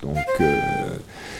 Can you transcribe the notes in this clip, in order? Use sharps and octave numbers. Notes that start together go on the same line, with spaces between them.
F5
C5
G5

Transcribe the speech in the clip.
Donc,